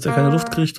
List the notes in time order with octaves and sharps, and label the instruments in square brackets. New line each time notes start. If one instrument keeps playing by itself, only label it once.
[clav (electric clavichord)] A#3